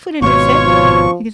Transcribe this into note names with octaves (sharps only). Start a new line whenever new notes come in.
G#1 B2 F4 C#5 C#6
F3